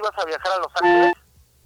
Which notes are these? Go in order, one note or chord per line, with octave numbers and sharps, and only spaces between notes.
F4 A5